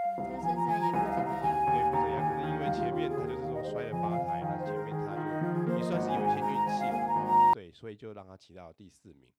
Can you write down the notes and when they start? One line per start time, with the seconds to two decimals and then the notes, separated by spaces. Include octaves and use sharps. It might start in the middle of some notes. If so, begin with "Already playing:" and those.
Already playing: F5
0.18 C2
0.37 A#5
0.43 F3 G#5
0.56 A#5
0.68 F3 G#5
0.80 A#5
0.93 C2 G#5
1.05 D#5
1.10 F5
1.17 C2
1.26 A#5
1.43 D#2 G#5
1.67 D#2
1.93 D#2 A#5
2.17 D#2 G#5
2.42 D#3 G#5
2.60 F5
2.67 D#2
2.76 F4
2.92 D#2 F4
3.09 G#4
3.17 D#2
3.26 A#4
3.42 D#3 F5
3.53 D#5
3.63 G#3 C5
3.74 D#5
3.92 F2 G#5
4.09 F5
4.18 F2
4.25 G#5
4.41 D#3 F5
4.59 C5
4.66 G#3
4.75 A#4
4.91 D#3 G#4
5.09 F4
5.16 D#3
5.26 D#4
5.41 F3 F4
5.54 G#4
5.67 A#3 C5
5.79 D#5
5.92 G#1 D#5
6.08 G#5
6.17 G#2
6.25 G#5
6.42 G#2 A#5
6.54 A#5
6.66 G#1 G#5
6.79 F5
6.91 A#3 G#5
7.08 A#5
7.16 G#1
7.25 A#5